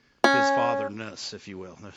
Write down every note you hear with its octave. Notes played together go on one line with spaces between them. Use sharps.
C#4